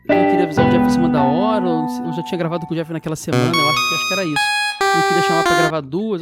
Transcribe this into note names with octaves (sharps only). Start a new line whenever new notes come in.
D4 G4 D5 B6
C#2 B3 B4 G5 F#6
F#5 A5
B2
C#6
D#6
G#5
G4
F4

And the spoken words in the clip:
Eu não queria avisar o Jeff em cima da hora. Eu, já tinha gravado com o Jeff naquela semana. Eu acho que, acho que era isso. Eu não queria chamar pra gravar duas.